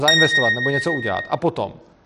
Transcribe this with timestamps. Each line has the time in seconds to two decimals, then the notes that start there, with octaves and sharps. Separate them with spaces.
0.08 A#6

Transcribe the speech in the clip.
zainvestovat nebo něco udělat a potom,